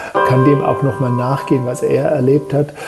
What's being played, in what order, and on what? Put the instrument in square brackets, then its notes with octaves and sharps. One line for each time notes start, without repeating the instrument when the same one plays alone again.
[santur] G3 C5